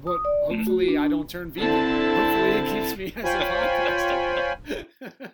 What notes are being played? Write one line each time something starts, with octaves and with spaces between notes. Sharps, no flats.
D#6
D5
A3
F#4
D4
D3 C4 E4 A5
F4 C5 C#5 G5 G#5 B5